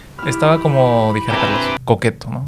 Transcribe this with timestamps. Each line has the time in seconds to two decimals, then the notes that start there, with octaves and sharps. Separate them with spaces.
0.19 E4 G4 B5 F6
1.30 C4 D4 G4 B4 E5 G#5 A#5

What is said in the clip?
estaba como dijera Carlos, coqueto, ¿no?